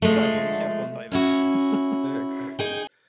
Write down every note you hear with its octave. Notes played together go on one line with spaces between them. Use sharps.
F3 G#3 A3
C#4 E4 F#4
D#4 G#4 G5